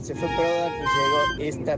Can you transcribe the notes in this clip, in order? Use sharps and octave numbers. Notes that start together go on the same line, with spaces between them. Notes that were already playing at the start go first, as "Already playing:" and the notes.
A#4 G#5
C6 G6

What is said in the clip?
se fue Prodan y llegó esta